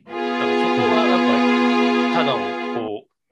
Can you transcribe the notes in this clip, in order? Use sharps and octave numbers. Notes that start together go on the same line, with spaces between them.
B3 F4 G#4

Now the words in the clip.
だからそこがやっぱり、ただの、こう、